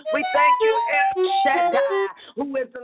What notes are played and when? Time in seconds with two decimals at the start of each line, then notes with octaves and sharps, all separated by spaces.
0.06 D#5
0.22 F#5
0.36 B5
0.60 A4
0.74 A#5
0.91 G5
1.16 F#4
1.28 G5
1.54 F4
1.72 C#5
1.90 G4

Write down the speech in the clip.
We thank you, El Shaddai, who is